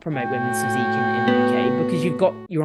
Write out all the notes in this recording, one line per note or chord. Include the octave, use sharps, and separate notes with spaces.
A2 F#4 G5
B3